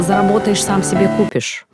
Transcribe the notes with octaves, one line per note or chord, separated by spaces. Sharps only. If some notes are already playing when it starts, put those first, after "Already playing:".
Already playing: D2 D3 C4
G3 F#5
D2
D3
A2 E5